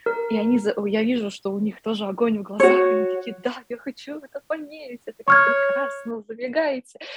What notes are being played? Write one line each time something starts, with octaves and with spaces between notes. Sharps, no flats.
A#4
F#4 C#5
C#5 C#6 F6 G#6